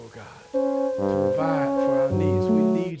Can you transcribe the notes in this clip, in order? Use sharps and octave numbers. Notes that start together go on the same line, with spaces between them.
C#4 C5
G2
C#4
C5
G2 F#3
A3